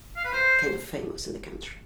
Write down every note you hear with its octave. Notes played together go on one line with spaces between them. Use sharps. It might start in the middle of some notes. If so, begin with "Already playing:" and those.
F5
B4
C5